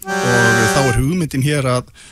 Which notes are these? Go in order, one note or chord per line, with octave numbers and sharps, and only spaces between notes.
F#3 G3 G4